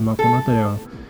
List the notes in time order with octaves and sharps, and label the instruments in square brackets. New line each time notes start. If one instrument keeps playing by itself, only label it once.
[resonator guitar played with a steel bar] A4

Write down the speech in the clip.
まあ、この辺りは